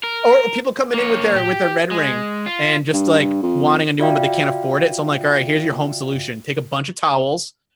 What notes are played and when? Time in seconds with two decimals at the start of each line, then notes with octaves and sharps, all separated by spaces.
0.03 A#4
0.94 A#3 C#5
1.36 G4
1.91 G#3
2.46 F4
2.93 G2
3.42 F2
3.99 F4 F#4 D5 E5 F5 G5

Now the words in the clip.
or people coming in with their with their red ring and just like wanting a new one, but they can't afford it. So I'm like, all right, here's your home solution. Take a bunch of towels,